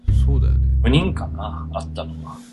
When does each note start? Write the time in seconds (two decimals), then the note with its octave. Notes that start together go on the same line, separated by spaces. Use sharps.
0.08 C2 G#2
1.01 D#2 C#3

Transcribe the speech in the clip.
そうだよね。5人かなあったのは。